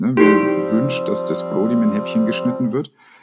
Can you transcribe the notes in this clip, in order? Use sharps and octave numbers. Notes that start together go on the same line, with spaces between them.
F3 G3 C4 D#4 E4 G4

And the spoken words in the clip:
Ne? Wer wünscht, dass das Brot ihm in Häppchen geschnitten wird,